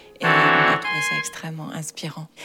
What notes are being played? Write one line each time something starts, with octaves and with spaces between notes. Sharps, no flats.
E3 C4 D4 F#4 A4 C#5
G#5 C6